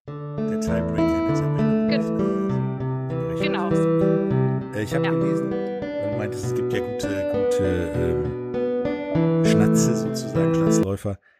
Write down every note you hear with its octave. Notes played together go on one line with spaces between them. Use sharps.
D3
A3
E2
E4
D3
A3
E3
G3
C3
C3
E3
G3
E3
G3
C3
C3
E3
G3
B3
D4
B2
B2
B3
D4
B3
D4
B2
B2
B3
D4
E3
A3
C3
C4
E3
A3